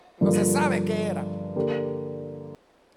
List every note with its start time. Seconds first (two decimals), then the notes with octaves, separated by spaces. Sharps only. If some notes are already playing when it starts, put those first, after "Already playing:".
0.21 G2 D3 F3 A#3
1.56 D3 A#3 G4